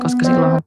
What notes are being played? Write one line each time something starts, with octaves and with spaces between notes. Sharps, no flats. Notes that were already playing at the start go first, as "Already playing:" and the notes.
Already playing: B3
C4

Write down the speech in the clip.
koska silloinhan